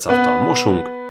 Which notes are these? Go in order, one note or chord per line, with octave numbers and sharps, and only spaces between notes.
B3 B4